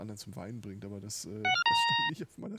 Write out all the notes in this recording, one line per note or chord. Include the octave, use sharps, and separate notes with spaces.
F#5
F6
A#5